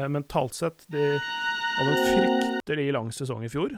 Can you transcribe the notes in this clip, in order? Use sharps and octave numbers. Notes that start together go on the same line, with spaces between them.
A#5 F#6
A#3 C4 F#4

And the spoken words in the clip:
Eh, mentalt sett De hadde en fryktelig lang sesong i fjor.